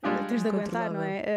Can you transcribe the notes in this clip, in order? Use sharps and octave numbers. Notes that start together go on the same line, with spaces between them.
G3 G#3 D4 F4 G4 G#4